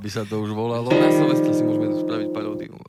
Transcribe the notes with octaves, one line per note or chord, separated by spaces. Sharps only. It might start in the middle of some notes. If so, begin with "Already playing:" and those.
D#3 F3 G3 D#4